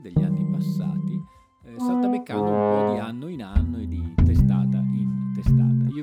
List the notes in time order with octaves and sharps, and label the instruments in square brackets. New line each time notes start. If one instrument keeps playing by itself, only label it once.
[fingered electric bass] D#3 F#3 G3
[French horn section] B3
G#2
[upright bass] E2
A1 E2
C3 G3
C3 A3